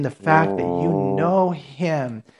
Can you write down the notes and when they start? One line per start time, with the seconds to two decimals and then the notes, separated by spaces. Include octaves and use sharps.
0.22 G2
0.56 F2
0.90 G2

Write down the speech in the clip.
the fact that you know Him